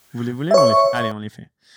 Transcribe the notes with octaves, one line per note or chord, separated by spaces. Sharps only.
C#5 E5 C#6